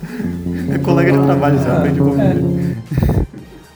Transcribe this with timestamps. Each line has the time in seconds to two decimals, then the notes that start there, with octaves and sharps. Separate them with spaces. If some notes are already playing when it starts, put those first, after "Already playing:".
0.24 F2
0.46 F2
0.68 C#3
0.90 C#3
1.12 C#3
1.34 F2
1.57 F2
1.77 F2
2.00 C#3
2.22 F2
2.44 F3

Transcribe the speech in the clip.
É colega de trabalho, você aprende a conviver. É,